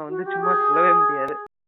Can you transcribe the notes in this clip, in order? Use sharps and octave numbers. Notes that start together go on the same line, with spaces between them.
F#4
G4
G#4